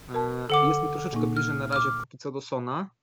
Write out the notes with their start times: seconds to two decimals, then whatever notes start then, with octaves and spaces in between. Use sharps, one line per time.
0.14 A#4 A5
0.50 D3 A4 F#5 D6
1.13 A#2 A#3 D#4
1.37 F6
1.73 D6 F6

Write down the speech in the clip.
E, Jest mi troszeczkę bliżej na razie póki co do Sona.